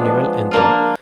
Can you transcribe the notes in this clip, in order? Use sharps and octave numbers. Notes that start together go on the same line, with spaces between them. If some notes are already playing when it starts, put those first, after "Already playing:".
Already playing: F3 G#3 B3 D4
A#3 D4 F4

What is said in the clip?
nivel en todo.